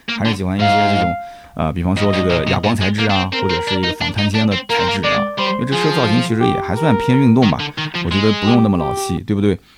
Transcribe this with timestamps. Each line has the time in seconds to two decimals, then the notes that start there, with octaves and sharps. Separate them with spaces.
0.09 A#3
0.25 D3
0.59 G#2 F5
1.96 F2 D#5
2.13 G2
2.30 A#2
2.47 C3
2.64 A#2
2.81 G#3
2.99 A#3
3.10 D4
3.16 C4
3.33 C4 A#4
3.50 C4
3.68 D4
3.84 D#4
4.02 D4
4.19 D#4
4.35 D4
4.53 C4
4.70 A#3 A#4
4.79 C4
4.89 A#3
5.04 G#3 D5
5.38 G3 C5
5.73 F3 G#4
6.07 F4
6.41 G4
6.75 A#4
7.43 D#3
7.60 D3
7.78 D#3
7.95 F3
8.11 G#3
8.46 G4
8.80 G4